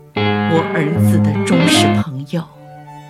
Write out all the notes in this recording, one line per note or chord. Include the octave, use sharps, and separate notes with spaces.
G#2 G#4
G3
G#2
G3
C4
D4
D#4
G#2 F4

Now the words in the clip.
我儿子的忠实朋友。